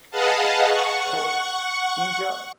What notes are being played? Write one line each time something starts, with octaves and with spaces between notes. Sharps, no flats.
G#4 B4 D#5 F5 F#5 A5
F#5 C#6